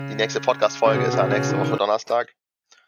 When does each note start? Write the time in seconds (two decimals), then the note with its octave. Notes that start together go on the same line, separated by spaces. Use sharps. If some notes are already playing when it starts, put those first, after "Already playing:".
Already playing: C#3
0.85 C#3
0.94 B2
1.13 C#3
1.31 C#3
1.50 D#3